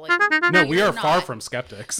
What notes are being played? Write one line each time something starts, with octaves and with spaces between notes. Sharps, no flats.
F4
G#4
D#4
F4
D#4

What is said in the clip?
Like, No, we are far not- from skeptics.